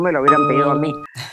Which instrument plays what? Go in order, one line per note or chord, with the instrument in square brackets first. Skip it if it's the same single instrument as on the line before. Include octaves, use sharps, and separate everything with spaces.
[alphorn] D3 [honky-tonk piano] D#6